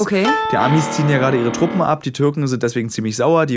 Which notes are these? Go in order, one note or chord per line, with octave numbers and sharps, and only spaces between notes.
A4 A5
A#2 D#3